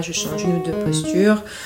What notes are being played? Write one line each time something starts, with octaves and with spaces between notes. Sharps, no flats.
G#3
G#3
F#4
G#3
D#3
D#4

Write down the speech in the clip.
Je change une ou deux postures